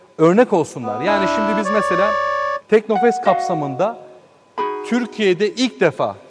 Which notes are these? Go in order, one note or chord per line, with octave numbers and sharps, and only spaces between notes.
B3
D4 E4
C#5 D5
F#5
F#4 D#5 F5 F#5
D#4 F#4 G#4 B5